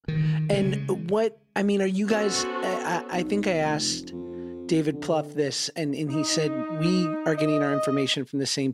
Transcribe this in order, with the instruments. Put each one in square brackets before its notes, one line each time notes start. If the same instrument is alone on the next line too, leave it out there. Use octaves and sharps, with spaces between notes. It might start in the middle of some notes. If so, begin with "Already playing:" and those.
[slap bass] D#3
C#3 G#3
[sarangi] B3 [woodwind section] C#4 A4 [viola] F#4 C5
[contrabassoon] B1
F1
F2
F2
D3
[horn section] D#4
D#5